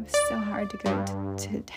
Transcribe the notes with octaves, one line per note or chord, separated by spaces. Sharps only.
D5
G2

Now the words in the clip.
was so hard to go to, to